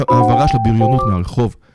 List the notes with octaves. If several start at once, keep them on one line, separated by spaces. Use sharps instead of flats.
D4 F#4 C5 B5
F#5
G5
F#4 C5 G5
D6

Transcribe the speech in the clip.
העברה של הבריונות מהרחוב